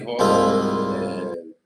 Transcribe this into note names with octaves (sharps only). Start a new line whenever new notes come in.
C2 G#2 A#3 F4 A4 D#5